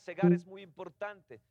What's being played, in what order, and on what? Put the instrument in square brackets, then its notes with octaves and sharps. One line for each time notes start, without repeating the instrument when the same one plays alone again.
[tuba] F3